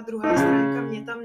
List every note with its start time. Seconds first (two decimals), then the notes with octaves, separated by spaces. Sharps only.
0.24 D#4
0.30 F3
0.36 C#3